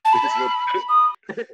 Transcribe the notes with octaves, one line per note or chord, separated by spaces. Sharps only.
A5
B5
D#6